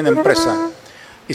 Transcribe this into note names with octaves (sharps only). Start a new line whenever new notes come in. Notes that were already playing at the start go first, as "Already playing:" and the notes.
A#4
D#4
G4
E4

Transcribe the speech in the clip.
una empresa y